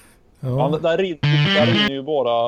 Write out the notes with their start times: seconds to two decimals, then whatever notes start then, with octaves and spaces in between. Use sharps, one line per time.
1.23 D3
1.45 G3
1.60 A#2
1.75 G#3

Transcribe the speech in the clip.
Ja. Ja, där, rinner ju, där rinner ju bara